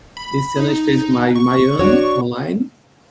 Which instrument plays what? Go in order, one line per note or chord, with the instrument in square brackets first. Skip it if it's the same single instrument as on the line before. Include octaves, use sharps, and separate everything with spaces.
[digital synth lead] B5
D#4
C#6
[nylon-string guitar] D4 F#4 C#5